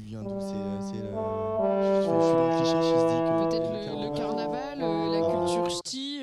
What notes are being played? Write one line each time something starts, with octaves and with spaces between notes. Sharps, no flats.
G3
A3
G3
E3
D3
E3
F3